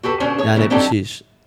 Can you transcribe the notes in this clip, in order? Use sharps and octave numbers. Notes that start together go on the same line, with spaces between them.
F#4 G4 A4 B4
B2 D3 C#4 D4 C5
G#4 C#5
A#2 C#3 E3
F#3 C4 D4 D#4 G4 A4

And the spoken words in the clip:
Ja, nee, precies.